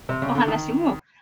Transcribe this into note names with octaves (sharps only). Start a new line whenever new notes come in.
C3
C#3
D3
D#3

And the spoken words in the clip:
お話も、